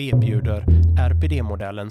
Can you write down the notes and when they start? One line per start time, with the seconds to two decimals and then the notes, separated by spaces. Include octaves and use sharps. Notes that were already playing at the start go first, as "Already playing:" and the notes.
0.13 B2
0.20 A2
0.29 B2
0.43 E2
0.68 E2